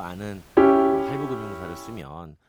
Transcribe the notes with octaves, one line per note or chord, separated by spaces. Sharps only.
C#4 E4 G4